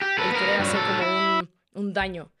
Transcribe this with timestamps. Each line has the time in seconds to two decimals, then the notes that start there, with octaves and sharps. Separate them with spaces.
0.02 G4
0.18 A4 B4
0.32 B3 A#4
0.59 G2 F#3
0.74 F#3 A4
1.02 E4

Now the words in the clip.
el querer hacer como un, un daño.